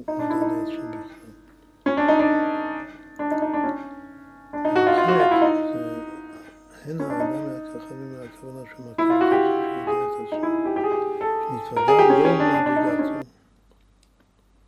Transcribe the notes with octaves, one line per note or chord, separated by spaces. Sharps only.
D#4
D4
E4
D#4
C#4
D4
D#4
D4
D4
D#4
D#4
D4
C#4
D4
D#4
F#4
F4
F4
F#4
F4
E4
D#4
C#4
D4
D#4
E4
F4
F#4
G4
G#4
D#4
E4
G4
G4
G#4
G4
A4
A#4
G#4
G4
C#4
C#4
D4
D4
D4
D#4
D4
C#4